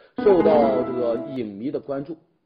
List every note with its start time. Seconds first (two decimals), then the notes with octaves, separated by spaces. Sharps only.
0.18 B3
0.29 G#4
0.40 G#3
0.51 A#3
0.62 E4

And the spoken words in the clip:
受到这个影迷的关注。